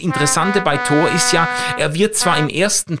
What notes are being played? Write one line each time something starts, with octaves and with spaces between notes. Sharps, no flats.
C4
B3
B3
B3